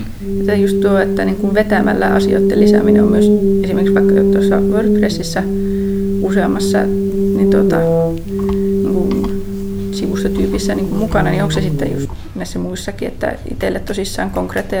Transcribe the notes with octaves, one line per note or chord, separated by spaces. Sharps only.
G3
G#3
G#3
G3
G#3
G#3
G#3
G3
G3
G#3
E3
G3
G3
G3
G3
E3
G3
G3
G3
E3
D#3
C#3